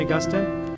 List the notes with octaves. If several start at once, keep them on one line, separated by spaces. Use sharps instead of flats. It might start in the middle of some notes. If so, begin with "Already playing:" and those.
Already playing: F2 E3 C5
E5
E3
D5